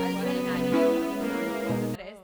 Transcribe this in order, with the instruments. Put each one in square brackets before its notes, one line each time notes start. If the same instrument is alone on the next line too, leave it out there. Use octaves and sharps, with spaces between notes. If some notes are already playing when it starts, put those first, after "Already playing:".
Already playing: [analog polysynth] C#3 F#3 C#4 [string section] A#4
[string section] B3
[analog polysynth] G#3 C#4 E4 B4
[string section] A#3
[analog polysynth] B2 G#3 D#4